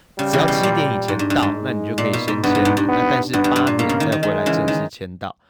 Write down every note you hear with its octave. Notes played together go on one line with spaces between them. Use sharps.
C#3 G3
C#3 E3
B2
A#2
G#2
G2
G2
G#2
G#3
A#2
B2
G#2
G2 B3
G2
G#2
G2
B3
G2 B3
G2
G2
A#2
B2 A#3
C#3
D#3
D#3
D#3 G#3
C#3 E3
D#3